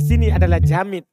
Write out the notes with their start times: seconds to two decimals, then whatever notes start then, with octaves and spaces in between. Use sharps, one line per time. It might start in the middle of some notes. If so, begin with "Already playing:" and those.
Already playing: D3
0.10 D#2
0.36 F2
0.63 D3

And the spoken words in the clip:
sini adalah jamit.